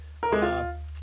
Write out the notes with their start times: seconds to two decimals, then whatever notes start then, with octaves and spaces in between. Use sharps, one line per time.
0.23 A#4
0.32 G#3
0.42 F4